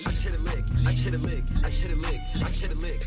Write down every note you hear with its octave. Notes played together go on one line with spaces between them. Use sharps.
C#2 G#2
G#2
D#2 B2
D#1 D4
D1 E3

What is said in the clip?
I just hit a lick. I just hit a lick. I just hit a lick. I just hit a lick.